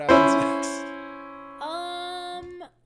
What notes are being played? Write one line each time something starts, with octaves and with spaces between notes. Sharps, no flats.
C#4 E4 C5